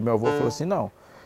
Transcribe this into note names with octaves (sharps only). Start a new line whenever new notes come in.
D3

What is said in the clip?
Meu avô falou assim, não.